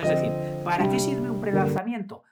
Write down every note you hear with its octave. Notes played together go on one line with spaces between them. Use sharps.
D3 F3 C4 D#5
C3 G3 D4
G2 D3 G3 A#3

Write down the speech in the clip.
Es decir, ¿para qué sirve un prelanzamiento?